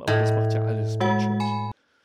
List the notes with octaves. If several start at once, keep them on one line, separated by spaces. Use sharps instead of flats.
A2 D#5
G#3 F#4 F#5
G#5 B5